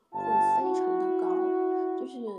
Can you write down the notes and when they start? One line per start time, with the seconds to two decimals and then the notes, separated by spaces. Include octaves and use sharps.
0.14 G1 F4 A5
0.61 E4 F#4